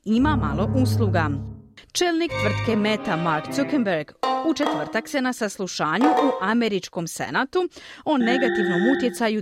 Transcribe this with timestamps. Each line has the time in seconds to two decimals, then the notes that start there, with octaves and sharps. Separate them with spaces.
0.19 C#2 G#2 A3
2.29 G#1 C5 A#5 D6 C#7
2.64 C#3 G#3 B3
2.99 C#4 D#4 G4 D#5
3.44 C3 E3
4.23 C4
4.63 D#4 E5
6.01 F3 B3
6.17 A#4 C5
8.20 G3 F4 G5 A6 A#6